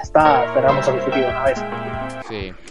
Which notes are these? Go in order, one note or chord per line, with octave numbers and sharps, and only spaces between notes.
A#2 A#4 C#5
E4
C4
G3 C5 E5
A#2
E4
A#2 E5 G5
G4
E4
G#3
A#2
G4
C4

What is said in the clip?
está, cerramos Orezuki de una vez. Sí.